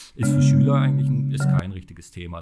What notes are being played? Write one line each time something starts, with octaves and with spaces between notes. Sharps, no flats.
C#3 G#3 B3 D4
C#3 F#3